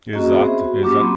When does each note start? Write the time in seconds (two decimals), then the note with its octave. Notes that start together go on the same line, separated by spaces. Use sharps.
0.13 A#3 C#4 F#4 G#4 D#5
0.33 B3 C4 G#4 C5 E5
0.59 F#4
0.82 F#3 A#3 C#4 F4 G4 D6
0.99 A#3 C4 B5 C6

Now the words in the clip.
Exato, exato.